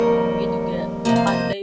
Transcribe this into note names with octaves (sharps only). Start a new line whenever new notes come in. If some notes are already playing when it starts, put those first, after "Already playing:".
Already playing: F2 D#3 G3 A#3 A#4 C#5
C3 F3 A#3 D#5
F5
C5 D#5